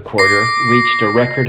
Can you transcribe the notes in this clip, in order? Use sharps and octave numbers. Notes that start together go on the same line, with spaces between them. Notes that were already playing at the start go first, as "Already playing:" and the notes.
D6 A#6 C7